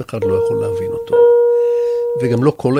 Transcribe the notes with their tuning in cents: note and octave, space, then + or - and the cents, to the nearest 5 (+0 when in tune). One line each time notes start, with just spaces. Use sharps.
A#4 -10
A#4 +40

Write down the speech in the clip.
אחד לא יכול להבין אותו. וגם לא כל